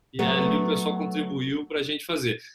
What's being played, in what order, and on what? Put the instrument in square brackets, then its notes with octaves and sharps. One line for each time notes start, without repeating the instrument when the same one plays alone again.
[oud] F#3 A3 B3